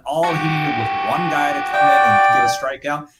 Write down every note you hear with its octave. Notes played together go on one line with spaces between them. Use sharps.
F#4 G4
D5 G5